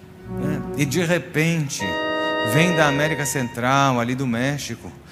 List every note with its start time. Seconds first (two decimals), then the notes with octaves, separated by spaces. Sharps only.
0.24 A#1 F#3
1.79 E2 D#4 A#5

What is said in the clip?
Né? E de repente, vem da América Central, ali do México,